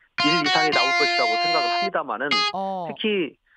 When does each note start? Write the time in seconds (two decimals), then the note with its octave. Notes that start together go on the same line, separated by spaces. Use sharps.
0.20 F4
0.46 F#4
0.73 F4
2.32 G#4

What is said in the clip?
1 이상이 나올 것이라고 생각을 합니다만은 어, 특히